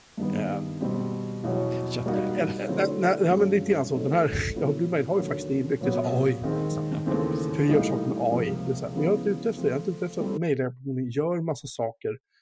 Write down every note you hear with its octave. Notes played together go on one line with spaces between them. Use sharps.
G2 D#3 G3 B3
B2 G3 C4
E2 B2 F#3
G3 A#3 D#4 F#4
D3 F#3 A3 C4 E4
G2 E3 G#3 C#4 F#4
F#3 A3 C4 D#4
A#2 F#3 B3 E4
D#2 D3 F#3
A#2 F#3 B3
D#2 D#3 G#3 C4
D#2 C#3 E3 A3 C4
A2 E3 G3 A#3 D#4
C#2 C3 F3 A#3
C#3 F3 G#3 B3 E4
F3 A3 C4 F4
E3 G3 C4 E4 A4